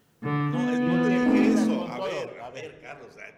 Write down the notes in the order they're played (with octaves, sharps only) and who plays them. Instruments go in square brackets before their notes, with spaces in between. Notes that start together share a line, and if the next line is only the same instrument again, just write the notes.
[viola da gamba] D3
B3
[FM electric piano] E3
A3 C4 D#4